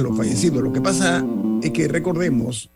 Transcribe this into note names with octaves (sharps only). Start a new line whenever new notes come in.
A2
F2
G2
A#2
D3
C3
A#2
G2
A2
A#2
A#2